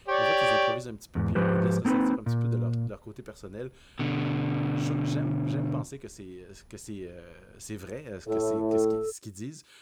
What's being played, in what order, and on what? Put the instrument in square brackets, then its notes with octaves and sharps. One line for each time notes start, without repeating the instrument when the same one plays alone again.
[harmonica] G4 C#5 D5
[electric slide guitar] E2 G#2
G#2 F3 G4 B4 C5
A#3 C4 D#4 A#4 B4
A#2
[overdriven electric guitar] B2 D3
[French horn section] A2 [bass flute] A4
[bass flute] A4